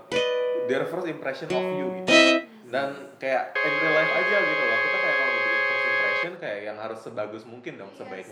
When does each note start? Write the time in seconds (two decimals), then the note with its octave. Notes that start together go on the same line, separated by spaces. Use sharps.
0.12 B4 D5 D#5
1.50 F#3
2.08 C4 E4 D#5 E5
3.55 G#4 C5 C#5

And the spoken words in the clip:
their first impression of you gitu. Dan kayak in real life aja gitu loh. Kita kayak kalau mau bikin first impression kayak yang harus sebagus mungkin dong, sebaik Yes,